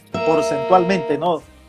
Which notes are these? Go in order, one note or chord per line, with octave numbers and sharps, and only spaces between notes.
A#3 E5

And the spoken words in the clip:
porcentualmente, ¿no?